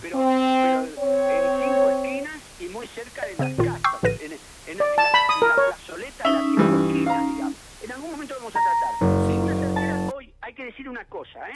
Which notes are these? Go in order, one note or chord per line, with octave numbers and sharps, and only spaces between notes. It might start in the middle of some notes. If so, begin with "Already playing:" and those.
C4
C4 C#5
D5
C#3 C4 C5 D#7
A1 A#2 D#3 F4
G5 C#6 D6 E6 G6 C7
A#1 A2 D3 B4 A#6 D#7
D5
A5
B5
D#6
A#4
C#5
C#4 D#4 E5
G2 E3 G3
F5 A#5
A#5
F#1
A5